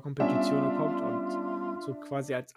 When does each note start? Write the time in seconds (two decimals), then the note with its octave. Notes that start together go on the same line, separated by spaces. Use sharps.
0.20 G3 B3 C#4 D4 F4 E5